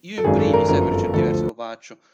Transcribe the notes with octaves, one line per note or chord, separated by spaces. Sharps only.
A4
G#1 F#2 D#3 G#4
A4
A#4
G1 F#2 D3 F3 A#4
A4
D2 D3 F3 A4